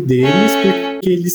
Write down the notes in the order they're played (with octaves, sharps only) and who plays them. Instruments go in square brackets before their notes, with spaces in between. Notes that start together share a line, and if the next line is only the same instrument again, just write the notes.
[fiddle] A3 C#4